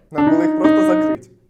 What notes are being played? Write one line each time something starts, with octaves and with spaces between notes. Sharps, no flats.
D4
D#4
D#4